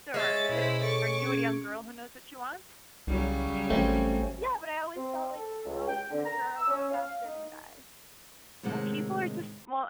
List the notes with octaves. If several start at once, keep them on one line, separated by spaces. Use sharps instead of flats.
G#3 C#4 E5 A6
B2 E4 C5
A4 C#6 D6
C#4 G#4
C2 C#3 F#3 G3
A1 A3 C4 C#4
C4
A4
C#2
G5
D3
A#5
E6
C#4
F5
D#4
A2 C3 D#3 G#3 F#5 A5